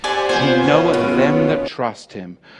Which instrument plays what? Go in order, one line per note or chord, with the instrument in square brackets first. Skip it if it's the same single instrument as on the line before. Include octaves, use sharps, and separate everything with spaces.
[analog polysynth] G4 C5 F#5 [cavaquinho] D5 G#5
[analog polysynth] B3 F4 [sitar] C5 [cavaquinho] G#5
[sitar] D#2 B2 C#4
[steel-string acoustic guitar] F#2 C#3